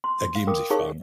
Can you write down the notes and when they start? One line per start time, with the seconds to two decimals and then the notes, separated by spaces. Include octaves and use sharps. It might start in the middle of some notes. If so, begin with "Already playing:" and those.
0.04 C6
0.36 F5
0.47 A#4 G5 D6 D#6
0.70 D#4 G#4 A#4 C#5 F5 C#6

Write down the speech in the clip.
ergeben sich Fragen.